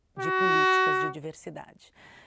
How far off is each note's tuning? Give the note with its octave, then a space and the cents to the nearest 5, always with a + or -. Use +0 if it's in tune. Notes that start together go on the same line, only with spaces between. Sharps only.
F#4 +25